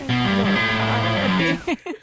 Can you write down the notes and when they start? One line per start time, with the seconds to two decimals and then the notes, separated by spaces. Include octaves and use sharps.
0.09 B2
0.24 G2
0.44 G2
0.55 A2
1.17 G2
1.27 F#2
1.38 E3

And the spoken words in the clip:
那儿一摊摊儿，对，